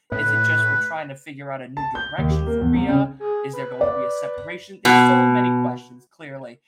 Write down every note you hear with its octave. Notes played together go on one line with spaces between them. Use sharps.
A2 B4
A5
G6
D#2
G4
A#3
E2
C2
C#3
G#4
B4
D5
B2